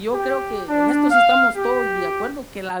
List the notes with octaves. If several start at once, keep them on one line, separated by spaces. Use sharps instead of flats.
G4
D4
F5
G4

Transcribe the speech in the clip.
yo creo que en esto sí estamos todos de acuerdo, que la